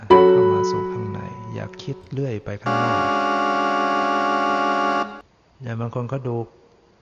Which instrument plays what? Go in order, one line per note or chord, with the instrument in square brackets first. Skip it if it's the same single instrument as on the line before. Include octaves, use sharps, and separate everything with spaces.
[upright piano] F#3 F#4 A4 B5
[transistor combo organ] G#3 C#4 D4 F#4 F5